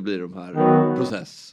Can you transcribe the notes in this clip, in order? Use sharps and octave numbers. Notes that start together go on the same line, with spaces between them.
D#3 F#3 B3